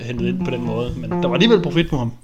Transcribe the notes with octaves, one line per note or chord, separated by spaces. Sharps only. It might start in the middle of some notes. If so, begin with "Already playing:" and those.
F#3
F3
E3
E3
F3